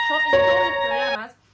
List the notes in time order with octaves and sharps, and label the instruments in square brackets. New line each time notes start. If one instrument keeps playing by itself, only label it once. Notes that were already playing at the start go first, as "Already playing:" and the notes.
Already playing: [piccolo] A#5
[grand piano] C#5
[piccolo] G#5